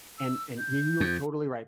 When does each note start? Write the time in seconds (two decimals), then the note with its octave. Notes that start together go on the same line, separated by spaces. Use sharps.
0.18 E6
0.57 G6
1.00 F2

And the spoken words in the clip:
And, and you are totally right.